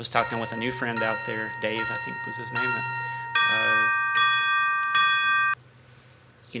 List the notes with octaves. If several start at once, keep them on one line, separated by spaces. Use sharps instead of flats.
A#5 F6 A#6
A#5 F6 A#6
A#5 F6 A#6
A#5 F6 A#6
D6 G6 A#6 D#7
D6 G6 A#6 D#7
D6 G6 A#6 D#7